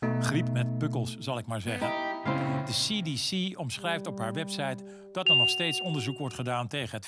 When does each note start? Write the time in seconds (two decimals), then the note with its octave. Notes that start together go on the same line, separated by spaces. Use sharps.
0.02 B2 A3 D#4
1.68 B3
1.81 D#4 E4 G4
2.25 A#2 C#3 C4 E4 F5
3.77 G3
5.26 F#4 F7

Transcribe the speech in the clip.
Griep met pukkels, zal ik maar zeggen. De CDC omschrijft op haar website dat er nog steeds onderzoek wordt gedaan tegen het